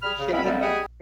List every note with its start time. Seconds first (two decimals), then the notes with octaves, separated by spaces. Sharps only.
0.03 G3 G#4 B5 F6
0.19 C#3
0.33 B2 C4 C#4 E5 B5
0.44 D3 F#3 G3 B3 C4
0.61 G4 G#4 D#5 F#5 G#5 B5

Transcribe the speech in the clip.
para